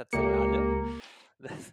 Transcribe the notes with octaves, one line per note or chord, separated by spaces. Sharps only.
C#2 A#3 G4 C#7